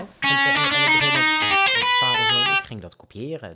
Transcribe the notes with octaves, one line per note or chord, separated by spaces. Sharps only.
C#4
D4
C#4
D4
D#4
D4
D#4
G#4
G4
C5
A#4
B4
A4
G#4
G4